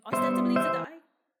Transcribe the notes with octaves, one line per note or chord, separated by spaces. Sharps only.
G3 B3 C5 E5
E3 C5 E5